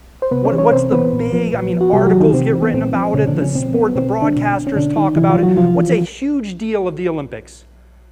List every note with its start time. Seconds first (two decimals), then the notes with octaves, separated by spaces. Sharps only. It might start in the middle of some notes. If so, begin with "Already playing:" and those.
0.22 C5
0.31 C3 B3 B4
0.45 C#4 C#5
0.52 E3
0.58 C#4 C#5
0.71 C3 C4 C5
0.92 E3 B3 B4
1.13 A#2
1.33 F3
1.53 A#2
1.73 F3
1.81 F#4
1.93 C3 G3 G4
2.06 F#3 F#4
2.13 E3
2.20 D#3 D#4
2.33 C3 C4
2.54 E3
2.62 B3
2.74 A#2 C4
2.94 F3 C4
3.14 A#2 C#3 C#4
3.27 D3 D4
3.35 F3
3.41 C#3 C#4
3.55 B2 C4
3.74 B3
3.95 B2 C4
4.21 D3 D4
4.36 B2
4.67 C#4
4.76 B2 D3 D4
4.96 D#3 D#4
5.16 C3 E3 E4
5.30 F3 F4
5.37 E3
5.43 F#3 F#4
5.56 C3 F3 F4
5.76 E3